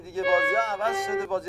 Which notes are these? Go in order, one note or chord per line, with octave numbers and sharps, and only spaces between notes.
C#5
G4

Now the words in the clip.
دیگه. بازی ها عوض شده بازی